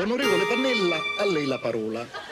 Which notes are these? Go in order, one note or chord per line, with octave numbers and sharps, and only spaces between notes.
G#4 A#4 D6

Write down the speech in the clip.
Onorevole Pannella, a lei la parola.